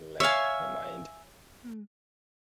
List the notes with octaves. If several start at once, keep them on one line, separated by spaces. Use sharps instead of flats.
C#5 E5 F5 G#5